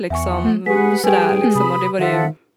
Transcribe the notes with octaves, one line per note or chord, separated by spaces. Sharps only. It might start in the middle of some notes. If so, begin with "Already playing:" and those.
E2 E5 F#5 G#5 C#6
G#3 G4 G#4 B4 F#5 B6
G3 G4 G#4 B4 G5 G#5
C3 B5 D#6
D#3 F3 A4 E5 F#5